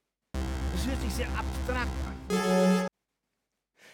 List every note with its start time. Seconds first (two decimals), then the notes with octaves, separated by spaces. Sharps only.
0.34 C2
2.30 F#3 G#4 A4